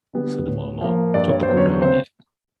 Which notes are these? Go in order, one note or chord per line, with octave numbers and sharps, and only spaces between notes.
D3 G3 B3
A2
F3 A#3
G2 D5
C#5
C5
D3 F#3 B3
C#4 C#5
C#3 C4 C5